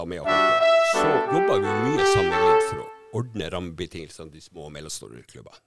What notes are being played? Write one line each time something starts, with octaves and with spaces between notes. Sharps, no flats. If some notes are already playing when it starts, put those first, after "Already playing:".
G3 D4 F#4 E5
E5
G3 B3 D4 F#4 A4
G4
B3 F#4 A4
G4
C#4 G4 A4